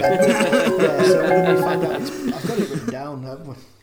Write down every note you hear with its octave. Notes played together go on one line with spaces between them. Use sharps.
D#4 C#5 F#5
G#4 C#5
D#4
G#4 C#5
F#4
B4
F#4 D#5
B4 C#5
D#5
D#4 C#5 F#5
F#4 B4
D#4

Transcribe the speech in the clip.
yeah. So when you find out, it's, I've got it written down.